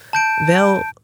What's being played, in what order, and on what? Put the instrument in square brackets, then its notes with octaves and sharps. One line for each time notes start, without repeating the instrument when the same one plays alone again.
[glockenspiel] A5 G6 D7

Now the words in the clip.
wel